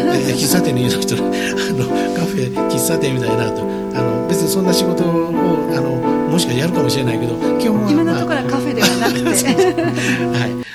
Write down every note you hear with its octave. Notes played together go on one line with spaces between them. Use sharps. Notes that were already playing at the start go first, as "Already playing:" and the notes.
Already playing: G3 B3 D4 F4
G3
B3 D4 F4
G3
B3 D4 F4
G3
B3 D4 F4
G3
B3 E4 A4
G3
B3 E4 A4
G3
B3 E4 A4
G3
B3 E4 A4
E3
B3 D4 A4
E3
B3 D4 A4
E3
B3 D4 A4
E3
B3 D4 A4
B2
B3 F4
B2
B3 F4
B2
B3 F4
B2
B3 F4